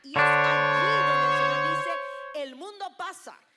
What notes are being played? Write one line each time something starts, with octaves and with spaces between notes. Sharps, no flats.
D3 D4 C5 C#5